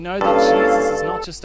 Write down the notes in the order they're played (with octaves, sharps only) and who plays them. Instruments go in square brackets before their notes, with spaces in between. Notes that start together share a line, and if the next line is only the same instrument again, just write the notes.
[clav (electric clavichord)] G2 [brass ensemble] A#3 C#4 E4 [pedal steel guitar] A4 [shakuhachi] F5